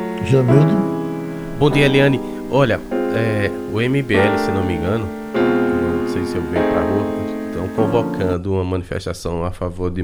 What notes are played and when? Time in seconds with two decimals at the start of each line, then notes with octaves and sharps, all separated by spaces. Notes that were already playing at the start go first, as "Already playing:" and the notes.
Already playing: F#3 A3 F4
0.48 C3 E3 G#3 C#4 E4
1.70 G3 B3 D#4 G#4
2.91 G#3 C4 F4
4.13 A3 D4 G4 A#4
5.34 B2 G#3 C4 F4
6.56 A3 C4 D#4 G#4
7.78 D3 F3 A#3 C#4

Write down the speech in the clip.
Jamildo? Bom dia, Eliane. Olha, é, o MBL, se não me engano, não sei se eu venho para a rua, estão convocando uma manifestação a favor de